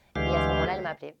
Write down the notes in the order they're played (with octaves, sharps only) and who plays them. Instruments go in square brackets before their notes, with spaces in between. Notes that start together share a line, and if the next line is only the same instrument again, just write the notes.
[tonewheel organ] D2 D3 E3 G#3 G4 F5